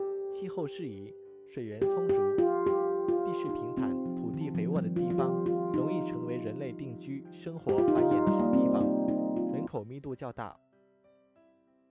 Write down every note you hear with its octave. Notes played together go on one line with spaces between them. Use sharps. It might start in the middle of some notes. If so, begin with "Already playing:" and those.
Already playing: G4
G4
G4
F4
G4
F4
D#4
C4
F3
D#3
F3
G3
F4
F4
G4
F4
D#4
G4
F4
D#4
F4
D#4
G3
A#3
C4
D#4
D#4
F4